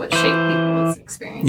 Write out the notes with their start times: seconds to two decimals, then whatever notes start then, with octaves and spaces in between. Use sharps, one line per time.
0.12 E3 C5